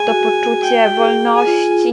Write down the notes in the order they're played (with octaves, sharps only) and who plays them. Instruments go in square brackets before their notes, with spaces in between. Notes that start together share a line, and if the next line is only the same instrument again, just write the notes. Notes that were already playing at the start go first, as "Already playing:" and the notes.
Already playing: [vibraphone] G#4 [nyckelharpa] G#5
[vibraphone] F#4
[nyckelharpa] G5
[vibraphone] G#4
[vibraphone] G#4 [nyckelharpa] G#5
[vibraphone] F4
F4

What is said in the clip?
to poczucie wolności,